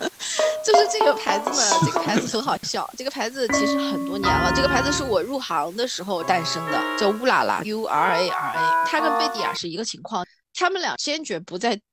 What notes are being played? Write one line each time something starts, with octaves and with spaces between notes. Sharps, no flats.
D#5
F5
A4
D4
F#3
E4
E3
C#4 D5 C#6 B6
A#1 D#2 A2 F4 A#5 D#6 B6
C3 E4 G#4 C#5
D#4 A#4 C5
A4 A#4 B5
F#4
E4 B4
A#3 F#4 A5 D#6
F4 A#4 F5